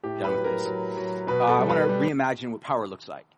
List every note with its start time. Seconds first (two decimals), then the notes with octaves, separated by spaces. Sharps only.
0.03 A2 G4
0.24 B4
0.35 F#3
0.44 A#4
0.65 F#3
0.97 F#3
1.27 B2 B4
1.49 A4
1.58 G3
1.70 B4
1.89 G3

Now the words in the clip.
done with this. Uh, I want to reimagine what power looks like.